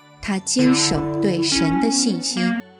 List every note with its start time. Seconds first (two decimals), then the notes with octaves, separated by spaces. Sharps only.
0.59 D3 E4
1.52 C#4
1.80 B3
2.37 A#3